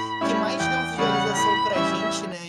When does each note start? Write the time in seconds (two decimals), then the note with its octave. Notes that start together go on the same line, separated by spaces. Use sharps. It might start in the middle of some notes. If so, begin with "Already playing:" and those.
Already playing: A2 B5
0.21 G3 C#4 E4
0.59 E2 G5
0.98 C#3 G3 C#4 F#5
1.36 A2 B5
1.75 E3 G3 C#4 E4 E5